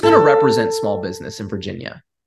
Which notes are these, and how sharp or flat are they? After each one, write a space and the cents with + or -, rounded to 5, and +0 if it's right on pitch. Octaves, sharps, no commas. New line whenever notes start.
A4 +20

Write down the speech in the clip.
going to represent small business in Virginia?